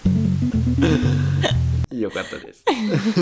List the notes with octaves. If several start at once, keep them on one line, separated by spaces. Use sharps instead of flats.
F#2 F#3
C#3
A3
F#3
B3
E2 B2 A3
B3
C#4
B3
F#2 C#3
E2 B2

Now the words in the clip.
よかったです。